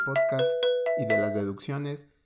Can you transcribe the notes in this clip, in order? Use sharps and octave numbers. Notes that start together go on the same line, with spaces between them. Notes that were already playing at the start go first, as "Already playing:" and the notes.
Already playing: F6
E5
B4
B4
E5
E5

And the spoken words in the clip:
podcast y de las deducciones.